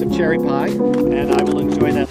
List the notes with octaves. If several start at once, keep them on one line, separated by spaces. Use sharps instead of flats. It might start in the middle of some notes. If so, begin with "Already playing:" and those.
Already playing: C#3 G#3 F4 F#4
F3 C#4
C#3 B3
C#3
G#3
D3 B3
D3
F4
G#3
G#3 F#4
D3
D3
B2 F#4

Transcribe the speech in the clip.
of cherry pie, and I will enjoy that